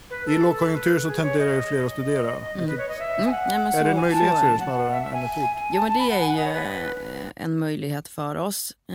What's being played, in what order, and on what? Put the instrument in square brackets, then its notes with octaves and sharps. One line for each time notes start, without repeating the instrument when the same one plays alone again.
[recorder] B4
A4
B4
G#4
C#5
D#5
B4
C#5
D#5
E5
G#5
F#5
G#5
A5
F#5
E5
E5
G#5
G#5
A5
A5
B5
F#5
G#5
F#5
D#5
C#5
B4